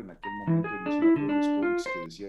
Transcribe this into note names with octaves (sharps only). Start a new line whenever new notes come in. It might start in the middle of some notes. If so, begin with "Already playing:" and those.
A#5
E3
G#4
D4
E4
D3
D4
F4
C5